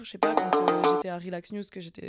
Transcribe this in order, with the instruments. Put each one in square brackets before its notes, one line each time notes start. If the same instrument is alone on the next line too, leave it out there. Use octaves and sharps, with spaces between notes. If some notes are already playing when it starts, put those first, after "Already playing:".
[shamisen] D#3
F#3
D3
D#3
D3